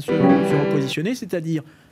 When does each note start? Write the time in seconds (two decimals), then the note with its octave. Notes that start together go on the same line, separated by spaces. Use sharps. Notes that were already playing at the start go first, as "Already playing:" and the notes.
0.08 G3 B3
0.20 C#3 F#3 C#4 G4
0.29 E3 G3
0.50 D3 E3 G3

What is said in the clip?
se, se repositionner, c'est-à-dire